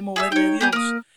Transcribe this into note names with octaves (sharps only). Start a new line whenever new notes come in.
G#4 E5 E6
D#4 C#5 G5
B3 G4 G#4 G6
A#3 A#4 D#6